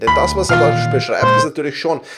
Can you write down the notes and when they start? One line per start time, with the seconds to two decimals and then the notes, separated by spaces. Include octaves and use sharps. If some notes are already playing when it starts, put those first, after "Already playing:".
0.07 D2 B5
0.49 A#2 D#3 E3 F4 F5 F6
1.22 A#2 G#3 C5